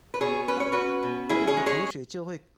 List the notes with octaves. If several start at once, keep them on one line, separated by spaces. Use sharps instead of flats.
B4
B2 G#4 C#5
C#4 B4
C#5
C#4 F#4 B4
B2
C#4 E4 G#4
G#4 C#5
G#3
G#4 C#5